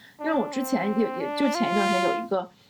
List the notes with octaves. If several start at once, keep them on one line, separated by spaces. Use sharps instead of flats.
D4
C4
D4
F4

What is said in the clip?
因为我之前也也就前一段时间有一个